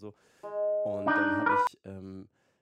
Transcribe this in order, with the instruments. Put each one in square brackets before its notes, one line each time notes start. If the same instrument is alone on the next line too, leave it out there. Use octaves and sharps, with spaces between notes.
[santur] G#3
[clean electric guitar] D4 D#4
A#4 B4